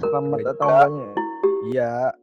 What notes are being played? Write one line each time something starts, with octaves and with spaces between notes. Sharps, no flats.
A#4
C#6
E4
G4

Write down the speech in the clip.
selamat kerja atau enggaknya ya? Iya,